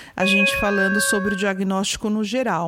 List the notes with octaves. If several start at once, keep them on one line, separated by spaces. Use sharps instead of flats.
C#5 D#7
C#5
G6